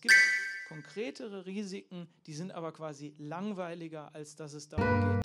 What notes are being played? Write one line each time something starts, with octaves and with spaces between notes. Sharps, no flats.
G6 A6 B6 C#7
G2 B2 A#3 B4